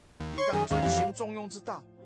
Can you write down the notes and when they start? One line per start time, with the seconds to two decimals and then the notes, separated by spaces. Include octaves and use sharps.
0.20 D#2
0.38 C#5 C6 C#6
0.53 F#2 D#3 G#4 G#5
0.70 D#2 G#2 D#3 G#4 F5
0.82 F2 E3 G4